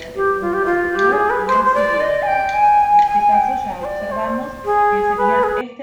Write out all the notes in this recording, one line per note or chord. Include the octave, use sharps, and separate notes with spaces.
G4
F4
G4
F4
G4
G#4
B4
C5
C5
D5
D#5
G#5
G5
G#5
G#5
G5
C5
D5
C5
G#4
B4
G#4